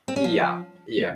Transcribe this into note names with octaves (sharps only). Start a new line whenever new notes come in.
C4
C#4
F3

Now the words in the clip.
Yeah, yeah, Yeah.